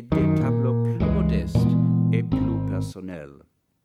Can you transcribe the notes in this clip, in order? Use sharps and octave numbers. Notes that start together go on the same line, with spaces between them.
F#2 D#3
A#2
C#2 G2 E3 G#3
A#2 E3 G#3 B3
G#1 C4